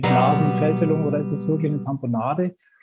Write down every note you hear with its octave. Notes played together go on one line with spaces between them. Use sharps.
B2 F#3 G3 A#3 B3